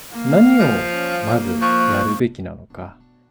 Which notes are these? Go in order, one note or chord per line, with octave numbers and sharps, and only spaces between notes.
A#3 F5
F3
C#4
A#3
F3 C#6 F#6